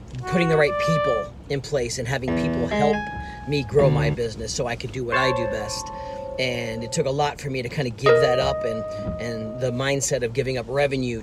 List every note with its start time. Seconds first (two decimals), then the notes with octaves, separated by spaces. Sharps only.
0.24 F#4
0.67 D5
2.28 E2
2.71 G#3
2.93 G#5
3.79 D2
5.12 C5 C#5 A5
8.06 A#4 D#5 D#6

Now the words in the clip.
putting the right people in place, and having people help me grow my business so I could do what I do best. And it took a lot for me to kind of give that up and, and the mindset of giving up revenue